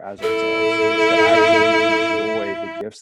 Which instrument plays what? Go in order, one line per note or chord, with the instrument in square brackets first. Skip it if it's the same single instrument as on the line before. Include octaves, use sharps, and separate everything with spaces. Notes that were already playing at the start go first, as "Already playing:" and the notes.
[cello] E4 [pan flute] A4